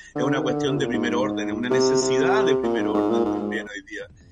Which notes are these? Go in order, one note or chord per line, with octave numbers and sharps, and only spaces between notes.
D3
D#3
D3
C3
A#2
G#2
C3
C3
A#2
G#2
G#2
A#2
G#2
G#2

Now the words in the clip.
es una cuestión de primer orden, es una necesidad de primer orden también hoy día